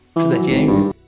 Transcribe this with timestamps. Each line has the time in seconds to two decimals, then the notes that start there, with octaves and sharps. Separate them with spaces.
0.16 E3
0.31 F#3
0.50 G#1
0.68 G2